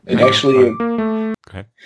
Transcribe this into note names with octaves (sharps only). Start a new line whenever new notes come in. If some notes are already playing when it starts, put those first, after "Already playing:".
D6
A#3
A3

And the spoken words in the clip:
And actually, Uh, go ahead.